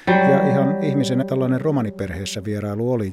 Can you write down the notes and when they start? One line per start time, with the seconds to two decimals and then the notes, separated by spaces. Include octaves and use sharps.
0.07 F#3 G3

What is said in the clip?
ja ihan ihmisenä tällainen romaniperheessä vierailu oli?